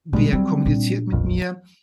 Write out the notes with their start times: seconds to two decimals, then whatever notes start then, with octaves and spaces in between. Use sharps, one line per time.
0.13 A#1 B2 G3 G#3
0.33 F#3 G3 C4
0.65 A#2 D4
1.12 D#1 A#1 F2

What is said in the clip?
Wer kommuniziert mit mir?